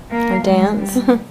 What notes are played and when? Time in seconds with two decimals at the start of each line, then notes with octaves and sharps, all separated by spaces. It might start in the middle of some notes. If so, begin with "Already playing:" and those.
0.11 A#3
0.45 G#3
0.80 G3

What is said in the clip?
Or dance.